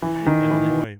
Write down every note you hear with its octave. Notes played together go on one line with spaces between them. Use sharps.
E3
D#3
E3